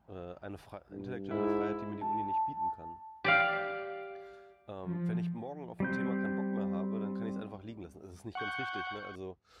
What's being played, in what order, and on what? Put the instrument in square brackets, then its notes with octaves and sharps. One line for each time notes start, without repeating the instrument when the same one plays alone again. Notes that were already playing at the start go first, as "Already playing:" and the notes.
[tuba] G2
[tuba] G#2 [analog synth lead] E4
[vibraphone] A5
[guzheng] G4 D5 F5
[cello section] F3
[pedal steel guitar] G3 C4 G6
[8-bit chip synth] F#5 C#6 G6